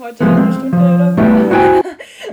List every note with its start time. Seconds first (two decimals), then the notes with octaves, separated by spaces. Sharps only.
0.20 F3 G#3 A3 B3
0.37 C4
0.73 F3
1.17 G3 A3 B3 D4 E4 G4
1.50 E4 F#4 C5 D5 G5 G#5